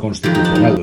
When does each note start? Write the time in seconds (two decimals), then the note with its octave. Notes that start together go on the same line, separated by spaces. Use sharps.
0.23 F2 D#3 G4
0.35 D#4
0.45 D4
0.55 D#4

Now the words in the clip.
constitucional de